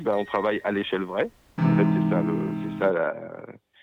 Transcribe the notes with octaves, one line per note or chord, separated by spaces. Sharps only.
A#6
G#2 C3 E3 G#3